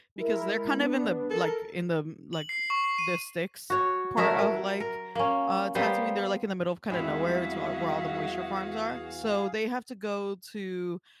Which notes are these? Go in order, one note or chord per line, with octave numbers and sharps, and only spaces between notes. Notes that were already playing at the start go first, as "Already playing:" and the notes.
G#3 E4 A#4
B3 D4
A4 A#4
F#7
C7
C#6
C7
D#7
F#4 C#5
F#3 A3 A#4 E5
A#4
A#4
A#3 C#4
G3 A#3 B3 C5
E2 G3 G#3 C4 F#4 G#4 E5 F5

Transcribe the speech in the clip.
because they're kind of in the like in the like the sticks part of Mhm. like uh Tatooine. They're like in the middle of kind of nowhere. It's where all the moisture farms are. So they have to go to